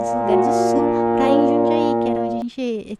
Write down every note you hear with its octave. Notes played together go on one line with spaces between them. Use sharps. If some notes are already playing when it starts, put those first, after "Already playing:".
Already playing: A#2
F#4
D4
C#4